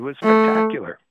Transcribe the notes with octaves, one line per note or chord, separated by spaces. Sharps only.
A3